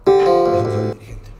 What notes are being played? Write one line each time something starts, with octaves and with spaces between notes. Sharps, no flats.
D3 G4
F3
D2
D2